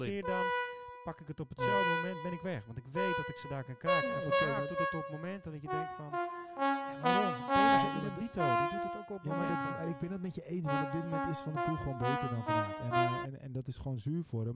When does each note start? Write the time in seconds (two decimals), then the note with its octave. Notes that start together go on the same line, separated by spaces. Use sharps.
0.24 B4
1.60 B4
2.96 B4
3.87 C#5
4.31 C#5
4.76 C#5
5.67 F#4
6.12 F4
6.59 C#4
7.04 B3
7.49 C#4
8.39 F4
9.31 C#4
10.67 C#4
11.12 C#4
11.56 F4
12.02 B3
12.47 D#4
12.92 F4